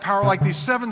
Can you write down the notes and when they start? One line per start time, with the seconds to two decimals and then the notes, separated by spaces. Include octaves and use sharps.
0.23 C3
0.41 D3